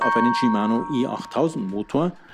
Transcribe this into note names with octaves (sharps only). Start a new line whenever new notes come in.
A#5 C#6 G6